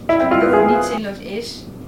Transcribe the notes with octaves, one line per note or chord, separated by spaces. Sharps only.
E4
C4
F4
B3
G#4